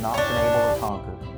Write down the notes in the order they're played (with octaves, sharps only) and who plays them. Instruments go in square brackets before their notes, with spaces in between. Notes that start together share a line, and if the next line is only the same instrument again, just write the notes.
[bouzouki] C#4 D4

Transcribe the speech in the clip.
not been able to conquer.